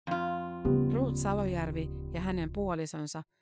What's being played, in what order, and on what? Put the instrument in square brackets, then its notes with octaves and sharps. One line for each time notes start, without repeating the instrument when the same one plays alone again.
[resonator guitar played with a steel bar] F2 F4
[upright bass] D1 C#3 [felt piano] G3 B3